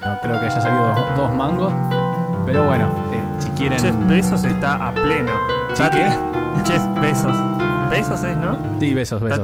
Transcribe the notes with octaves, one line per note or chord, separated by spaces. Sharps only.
B3 F#5
D#3
F5
C3
A#3 C5
C#3
B4
D#2
C3
F3
C3
C4 B4
E3
G2
F2 A4
D3
F2
A#3
C#3
D#2
B2
F#3
B2
B2 G#4
G#3
B2
A4
B3 A#4
B2 C5
C#2 B4
A#3 F#4
G4
D#3 F#4
D#2
B2 F4
G3
E4
B2
C3 E4
D#3
E4
C3
D2 F4
C#3
D2
A3
D#3
G#2